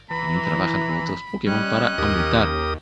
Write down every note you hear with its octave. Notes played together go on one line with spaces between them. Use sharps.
E3 A#5 B5
G3 C#4 D#5 F#6
D#2 G4 A#4 D#6